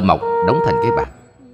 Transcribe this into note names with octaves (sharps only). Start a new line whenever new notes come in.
A#4